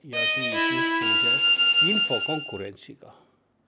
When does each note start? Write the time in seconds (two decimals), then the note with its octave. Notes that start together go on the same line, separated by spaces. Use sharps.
0.14 D#5
0.54 E4
1.03 F6